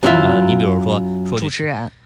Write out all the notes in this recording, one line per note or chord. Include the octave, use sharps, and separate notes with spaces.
F#2 F#3 C#4 E4 F4 E5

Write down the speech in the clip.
呃，你比如说说主持人。